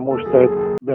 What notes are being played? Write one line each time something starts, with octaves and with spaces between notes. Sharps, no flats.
D#2 A4
F#3 G#4
D#2 G#4
D#3 A4